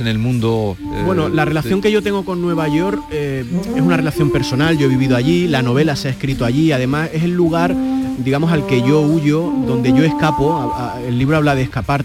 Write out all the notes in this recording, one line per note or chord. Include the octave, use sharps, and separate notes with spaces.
D4
F4
D4
D4
F3
G3
A#3
C4
F4
F4
D4
D4
F4
D4
F4
D4
C4
C4
A#3
F3
G3
C4
A#3
C4
A#3
D4
C4
G3
D4
C4
A#3
C4
D4
D4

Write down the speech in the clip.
en el mundo? Eh, bueno, la relación que yo tengo con Nueva York eh, es una relación personal, yo he vivido allí, la novela se ha escrito allí, además es el lugar digamos al que yo huyo, donde yo escapo, el libro habla de escapar